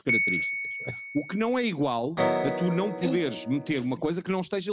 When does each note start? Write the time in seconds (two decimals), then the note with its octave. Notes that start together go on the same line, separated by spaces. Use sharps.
0.09 C#7
2.17 D#3 F#3 B3 E4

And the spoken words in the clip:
características. O que não é igual a tu não poderes meter uma coisa que não esteja